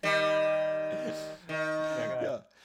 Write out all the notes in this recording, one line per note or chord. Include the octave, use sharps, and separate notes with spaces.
D#3 G3
D#3